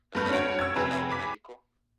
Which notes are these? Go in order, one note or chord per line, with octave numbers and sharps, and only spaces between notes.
G2 A3 B4 F6 G6
C#4 D4 F#4 C#5 D7
E6 G#6
F1 C4 G#4 B4 A#5
G#5 B5 D6 B6